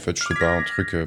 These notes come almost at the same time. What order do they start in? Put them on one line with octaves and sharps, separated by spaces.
F6 D6 G#6 B6 A#6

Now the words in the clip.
fait. Je sais pas, un truc euh,